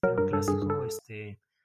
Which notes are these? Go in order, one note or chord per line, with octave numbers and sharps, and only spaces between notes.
F#3 A#4
G2 A#4
G2 A4
G2 G#4
G2
A4